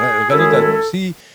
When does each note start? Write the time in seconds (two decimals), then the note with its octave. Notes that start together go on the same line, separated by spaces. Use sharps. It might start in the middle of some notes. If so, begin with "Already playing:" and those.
Already playing: G#4
0.29 F#2 D#3 G#3 C#4 E4 A4
0.39 G#4
0.47 A4